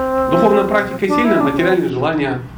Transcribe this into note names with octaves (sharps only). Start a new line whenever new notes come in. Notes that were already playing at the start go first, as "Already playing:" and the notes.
Already playing: C4
D4
E4
D4
C4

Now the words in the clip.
Духовная практика сильная, материальные желания